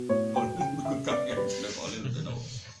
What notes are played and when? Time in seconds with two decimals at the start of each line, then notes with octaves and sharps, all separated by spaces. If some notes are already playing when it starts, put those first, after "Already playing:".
Already playing: B2
0.09 A2 C#5
0.35 F#3 G5
0.61 C#3 G5
0.85 C#3 E5
1.11 B3 D5
1.37 G3 B4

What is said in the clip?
Khalil berkut kakek, Khalil itu